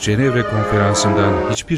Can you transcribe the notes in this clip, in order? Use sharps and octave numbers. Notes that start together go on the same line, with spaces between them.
G#3 D#5
D#5
D5
F3 G#4
A4
G#2
E4
F#3 D#4